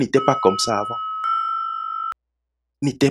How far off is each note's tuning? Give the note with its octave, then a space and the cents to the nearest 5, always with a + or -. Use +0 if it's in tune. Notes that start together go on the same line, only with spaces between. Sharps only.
E6 -45
E6 +25